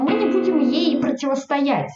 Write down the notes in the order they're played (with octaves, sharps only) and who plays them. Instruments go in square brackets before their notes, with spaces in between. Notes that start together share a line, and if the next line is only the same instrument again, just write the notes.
[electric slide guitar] B3 E4 G#4 C5